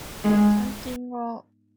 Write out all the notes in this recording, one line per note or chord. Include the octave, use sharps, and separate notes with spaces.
G#3